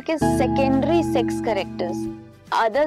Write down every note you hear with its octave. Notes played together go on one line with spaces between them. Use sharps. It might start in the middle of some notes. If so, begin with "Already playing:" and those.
D#2 B2 A3 E4 G#5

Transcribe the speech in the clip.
के secondary sex characters other